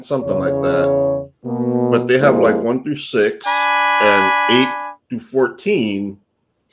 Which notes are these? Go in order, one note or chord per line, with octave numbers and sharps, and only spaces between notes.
E2 C#3 C#5
B2 A#3
F2 G#3 A#3 E4 G4 C5
D4 G#5 B5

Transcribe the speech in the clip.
Something like that. But they have like one through six and eight through 14